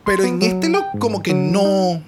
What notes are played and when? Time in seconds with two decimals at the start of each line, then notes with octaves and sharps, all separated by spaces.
0.06 C6
0.24 B3
0.42 F#3
0.74 G5
0.94 G#2
1.29 F#3
1.65 D#4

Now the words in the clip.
Pero en este look, como que no.